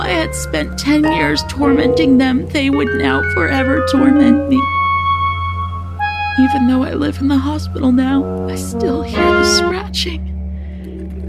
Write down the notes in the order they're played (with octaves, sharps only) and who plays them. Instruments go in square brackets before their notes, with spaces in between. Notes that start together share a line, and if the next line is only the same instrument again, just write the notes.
[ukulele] C5
D#5 A#5
[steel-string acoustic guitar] B3 E4 F4 G#4 A#4 B4
[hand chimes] G#4
G6
F#6
C#7
A6
C5
D#6
D4
C#5
[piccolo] C#6
G#5
[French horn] F#2
A#3
[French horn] G#3 [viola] F4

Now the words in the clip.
I had spent 10 years tormenting them, they would now forever torment me. Even though I live in the hospital now, I still hear the scratching.